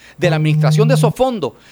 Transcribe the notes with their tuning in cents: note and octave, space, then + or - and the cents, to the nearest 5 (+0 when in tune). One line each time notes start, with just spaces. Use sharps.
D#3 -25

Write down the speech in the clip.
de la administración de esos fondos,